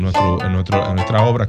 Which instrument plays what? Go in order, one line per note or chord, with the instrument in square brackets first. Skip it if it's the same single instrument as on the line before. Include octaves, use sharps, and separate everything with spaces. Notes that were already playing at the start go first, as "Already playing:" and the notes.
[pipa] D4 F4 C5 D5
B3
D#4 F4 G4 B4
F3 C4 E4 C#5
B2 A#5